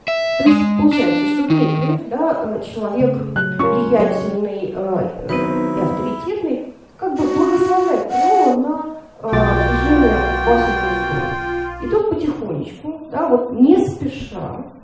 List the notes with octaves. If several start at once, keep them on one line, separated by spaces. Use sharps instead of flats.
E5
G#3
D4
D#3
C#3 A3
F#3 F#6
C#4 F4 A#4 C#6
F#3 G4 C#5
D#3 F#3 B3 C4 D#4 E4 B4
F#4
F#5
B1 A#3 B3 F4 F#4 G5 D6 A6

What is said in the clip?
То есть получается, что Дмитриев, да, э, человек влиятельный э, и авторитетный, как бы благословляет Крылова на движение в басенную сторону. И тот потихонечку, да, вот не спеша,